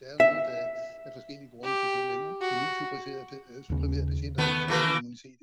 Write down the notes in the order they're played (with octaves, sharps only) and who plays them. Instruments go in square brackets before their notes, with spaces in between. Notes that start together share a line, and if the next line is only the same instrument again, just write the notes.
[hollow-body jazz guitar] E5
[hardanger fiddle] G4
F#4
[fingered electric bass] D#2 C#3
[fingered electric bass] D#3 [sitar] A3 B3
[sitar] E3 A3 A#3